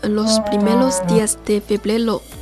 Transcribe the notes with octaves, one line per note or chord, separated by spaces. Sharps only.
A3
G#3
G3
F#3
F3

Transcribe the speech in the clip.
en los primeros días de febrero